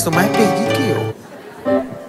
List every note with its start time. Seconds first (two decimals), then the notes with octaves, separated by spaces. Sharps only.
0.13 C#3 G4
0.34 F#3 G4
0.66 A2 D5